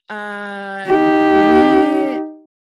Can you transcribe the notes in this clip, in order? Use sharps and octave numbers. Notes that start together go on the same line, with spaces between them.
D#4 G4